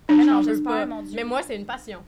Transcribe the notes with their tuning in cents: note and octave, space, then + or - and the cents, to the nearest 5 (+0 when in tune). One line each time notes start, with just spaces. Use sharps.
D4 +40